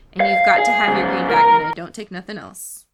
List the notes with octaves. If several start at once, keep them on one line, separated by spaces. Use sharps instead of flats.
F5
G#4
G#2 C#3
A#4 A#5